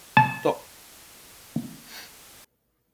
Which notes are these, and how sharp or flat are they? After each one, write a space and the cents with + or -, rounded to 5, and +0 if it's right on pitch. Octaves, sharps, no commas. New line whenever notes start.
A5 -25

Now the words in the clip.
と、